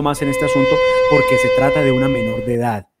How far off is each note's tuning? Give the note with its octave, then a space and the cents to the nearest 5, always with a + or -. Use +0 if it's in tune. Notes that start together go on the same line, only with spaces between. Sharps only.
C5 -40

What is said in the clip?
más en este asunto porque se trata de una menor de edad